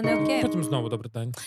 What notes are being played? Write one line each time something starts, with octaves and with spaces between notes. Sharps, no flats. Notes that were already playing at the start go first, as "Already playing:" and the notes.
G#3 D#4 C#6 C#7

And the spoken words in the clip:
Це не окей. А потім знову добрий день.